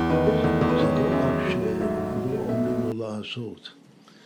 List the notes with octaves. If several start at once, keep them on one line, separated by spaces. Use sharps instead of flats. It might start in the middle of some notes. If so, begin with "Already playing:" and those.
Already playing: E2
D#3 B4
A3
E2
E2
B4
D#3 C#5
G#3 D#5
F#2 E5
F#2
F#3
A3
G#2 E5
G#2
F#3
A3
B2 E5
B2